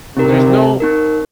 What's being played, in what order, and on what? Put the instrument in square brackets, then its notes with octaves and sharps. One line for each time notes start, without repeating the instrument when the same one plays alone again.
[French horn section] C3 [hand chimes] C4 D#4 A#4
[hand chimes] C4 D#4 A#4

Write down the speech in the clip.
there is no